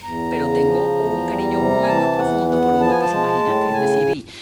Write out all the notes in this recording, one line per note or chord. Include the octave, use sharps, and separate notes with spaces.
E2 A#5
C#3
F3
E2
G3
C3
G#5
E3 A5
E2 F#5
B3 F#5
F3 A5
G#5
A5
G#3
A2
C#3 G#5